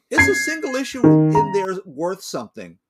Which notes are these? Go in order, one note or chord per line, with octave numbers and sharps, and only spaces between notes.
G#6 C7
D#3
A#5